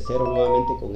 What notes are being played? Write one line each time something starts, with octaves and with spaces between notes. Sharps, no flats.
D6
B5
E5
B4
A#5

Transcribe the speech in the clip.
cero nuevamente con